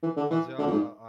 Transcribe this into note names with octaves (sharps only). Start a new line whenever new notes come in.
E3
D3
E3
D3
F2
G#2